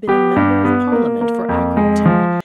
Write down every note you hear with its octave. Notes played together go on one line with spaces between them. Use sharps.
B3 G4
G2
B3
A#3
A#3
F2
G#3
F3